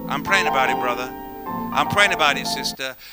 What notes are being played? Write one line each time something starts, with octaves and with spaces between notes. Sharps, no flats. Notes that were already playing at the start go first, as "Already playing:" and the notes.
Already playing: E3 A3 C4 A#5
A5 C6
G5 A#5
D3 G3 C4 G5 A#5
A#2 F3 C4 A5 C6
A#5 D6
G5 A#5
F5 A5
E3 A3 C4
F5 A5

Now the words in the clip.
I'm praying about it, brother. I'm praying about it, sister.